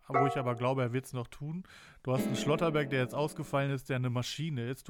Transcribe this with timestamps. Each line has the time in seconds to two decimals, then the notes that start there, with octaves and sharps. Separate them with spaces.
0.14 G4 A#4 F5 F#5
2.17 F#3 G#3 A3 C4 D4 E4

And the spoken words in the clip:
wo ich aber glaube, er wird es noch tun. Du hast einen Schlotterberg, der jetzt ausgefallen ist, der eine Maschine ist.